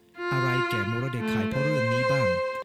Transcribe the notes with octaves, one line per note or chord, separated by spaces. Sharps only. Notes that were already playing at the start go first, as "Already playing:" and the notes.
F4
A3
C5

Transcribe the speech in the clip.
อะไรแก่โมรเดคายเพราะเรื่องนี้บ้าง